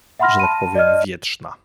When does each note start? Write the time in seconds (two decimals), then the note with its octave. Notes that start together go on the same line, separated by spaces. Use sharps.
0.19 E5 F#5 B5 C6 F6 A#6
0.39 A5 D#7
0.75 D5 D#5 F6